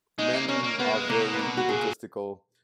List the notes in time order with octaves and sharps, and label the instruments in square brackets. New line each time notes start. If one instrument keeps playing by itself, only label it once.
[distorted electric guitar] G#3 [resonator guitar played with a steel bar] D#4
[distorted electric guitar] A#3
[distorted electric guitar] A#3 [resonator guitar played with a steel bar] C#4
[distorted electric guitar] A#3
[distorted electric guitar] A#3 [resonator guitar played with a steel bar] B3
[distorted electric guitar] G#3
[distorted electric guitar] B2 [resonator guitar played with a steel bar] A#3
[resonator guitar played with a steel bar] B3
A#3
F#4
[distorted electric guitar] A#2 [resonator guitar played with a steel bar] G#4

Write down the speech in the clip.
men are very egotistical